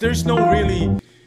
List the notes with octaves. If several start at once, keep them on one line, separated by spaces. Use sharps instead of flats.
E2
E3
F4
D#2
A1
G2